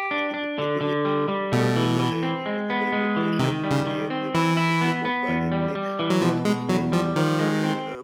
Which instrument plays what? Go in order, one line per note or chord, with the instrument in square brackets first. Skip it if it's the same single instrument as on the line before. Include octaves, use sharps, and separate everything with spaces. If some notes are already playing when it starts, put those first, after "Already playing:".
Already playing: [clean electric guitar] G4
D4
D4
D3
D3
G3
G3
[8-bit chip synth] B2 [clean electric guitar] A3
[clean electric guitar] E3
E3
C4
G#3
B3
G#3
E3
[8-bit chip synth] C3 [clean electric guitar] D#3
[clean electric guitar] G3
[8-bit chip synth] C#3
[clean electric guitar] D#3
C4
[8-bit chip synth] E3 [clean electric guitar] E4
[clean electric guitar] E4
B3
B3
E2
G3
G3
E3
[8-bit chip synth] F#3
[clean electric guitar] B2 [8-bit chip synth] F3
[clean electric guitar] B2 [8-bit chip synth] G#3
[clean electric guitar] E2 [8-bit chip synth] F#3
[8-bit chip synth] F3 [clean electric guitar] G3
[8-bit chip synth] D#3 [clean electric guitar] F3
[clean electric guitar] G#3
C4